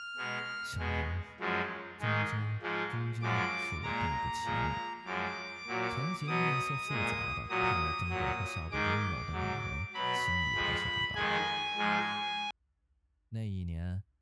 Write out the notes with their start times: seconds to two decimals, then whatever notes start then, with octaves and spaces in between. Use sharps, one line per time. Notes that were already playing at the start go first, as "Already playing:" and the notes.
Already playing: F6
0.17 B2 G#3
0.78 B2 G#3
1.40 F#2 F3 G#3
2.00 G#2 D#3 G#3
2.62 G#2 F3 G#3
3.22 F#2 F3 G#3 D6
3.83 A#2 G#3 A#5
4.44 A#2 F3 G#3
5.05 F#2 F3 G#3 D6
5.67 A#2 F#3
6.27 B2 F#3 D#6
6.89 A#2 G#3
7.49 A#2 F#3 D#6
8.10 A#2 F#3
8.71 G#2 D#3 G#3 D6
9.33 G#2 F#3
9.94 B2 F#3 B5
10.55 F2 F3 G#3
11.15 F2 D#3 G#3 G#5
11.77 G#2 F3 G#3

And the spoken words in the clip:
小柔，终究，终究是我对不起你。陈杰面色复杂的看着正对他笑的温柔的女人，心里头想到：那一年，